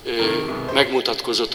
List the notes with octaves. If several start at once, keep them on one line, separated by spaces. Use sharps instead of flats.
F2 C3 D#3 A#4
C2 B2 G#3 B3
C5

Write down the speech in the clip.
megmutatkozott